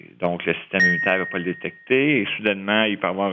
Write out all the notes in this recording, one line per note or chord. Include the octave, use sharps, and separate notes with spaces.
A#6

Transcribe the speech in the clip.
donc, le système immunitaire ne va pas le détecter et soudainement, il peut y avoir